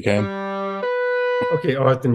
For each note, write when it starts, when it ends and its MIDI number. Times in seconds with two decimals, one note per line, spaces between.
0.17 0.79 55
0.83 1.66 71